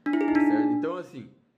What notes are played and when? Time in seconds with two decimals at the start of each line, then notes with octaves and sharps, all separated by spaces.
0.06 D4
0.13 E4
0.21 G#4
0.28 D#4
0.35 D4